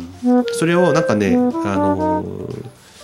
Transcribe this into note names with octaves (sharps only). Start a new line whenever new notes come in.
B3
A#4
C5
B3
E4
D4
D#4